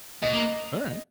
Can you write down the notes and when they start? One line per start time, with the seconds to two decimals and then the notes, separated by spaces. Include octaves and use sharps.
0.22 B2 D#5
0.33 A#3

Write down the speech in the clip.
All right.